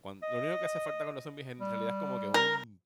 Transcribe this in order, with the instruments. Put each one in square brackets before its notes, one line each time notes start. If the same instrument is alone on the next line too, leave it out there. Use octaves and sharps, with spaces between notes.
[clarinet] D#5
G3
[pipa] A#4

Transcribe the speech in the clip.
cuando, lo único que hace falta con los zombies en realidad es como que un